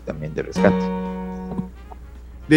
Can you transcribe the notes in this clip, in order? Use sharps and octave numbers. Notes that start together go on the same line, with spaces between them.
F#3 A#4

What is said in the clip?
también de rescate. De